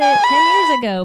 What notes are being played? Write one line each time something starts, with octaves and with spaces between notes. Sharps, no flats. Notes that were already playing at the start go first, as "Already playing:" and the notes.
Already playing: G#5
B5